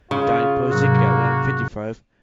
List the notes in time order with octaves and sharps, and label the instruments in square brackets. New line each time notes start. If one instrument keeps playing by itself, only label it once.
[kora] C#3 [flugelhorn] F4
[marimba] G#2 C3 F#3 [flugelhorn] A#3 [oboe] F#4